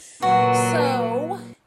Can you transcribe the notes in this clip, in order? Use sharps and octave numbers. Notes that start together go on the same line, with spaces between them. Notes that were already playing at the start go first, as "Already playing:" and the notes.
A#2 F#3 F#4 B4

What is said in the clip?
podcast. So